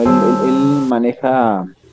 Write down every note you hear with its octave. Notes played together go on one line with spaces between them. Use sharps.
G#1 G3 G#4 C5 C#5 A5 E6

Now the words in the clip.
Él, él, maneja...